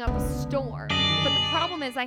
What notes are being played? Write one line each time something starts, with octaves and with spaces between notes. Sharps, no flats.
C#2 D3 B3
F#2 D4 G#4 D5 D#5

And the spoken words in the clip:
up a storm, but the Mm-hmm. problem is I